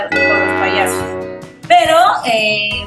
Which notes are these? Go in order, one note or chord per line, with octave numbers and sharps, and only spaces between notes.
F#2 D#4 C#5 B6